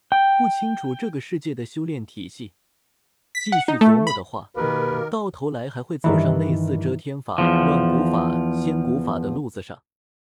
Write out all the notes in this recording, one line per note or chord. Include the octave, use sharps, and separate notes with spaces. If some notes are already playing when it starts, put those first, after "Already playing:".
G5
B6
F#5
D#4
A3
B5
B2 D#3 A#3 G4 A#4 B4
G2 D#3 E3
E2 F3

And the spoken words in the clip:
不清楚这个世界的修炼体系，继续琢磨的话。到头来还会走上类似遮天法、乱古法、仙古法的路子上。